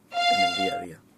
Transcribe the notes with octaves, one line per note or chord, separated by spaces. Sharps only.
F5